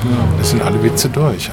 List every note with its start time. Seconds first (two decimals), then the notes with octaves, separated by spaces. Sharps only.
0.21 D#3
0.43 G#4
0.66 G#4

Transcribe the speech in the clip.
Das sind alle Witze durch.